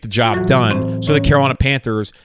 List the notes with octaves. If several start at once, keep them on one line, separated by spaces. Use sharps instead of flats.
F4
A2 E3 F#3 F#4
A2 E3 C4 C5
A2 E3 C#4 C#5